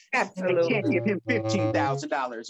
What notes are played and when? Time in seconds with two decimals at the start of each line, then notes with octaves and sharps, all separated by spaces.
0.37 F#3
0.48 C3
0.59 C3
0.71 C#3
0.81 A#2
1.27 A2
1.43 A2
1.57 A2
1.73 G#2
1.87 C#3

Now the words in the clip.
Absolutely. can't give him fifteen thousand dollars.